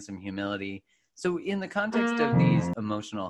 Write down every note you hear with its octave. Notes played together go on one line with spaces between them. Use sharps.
A#3
F2 C3 D#3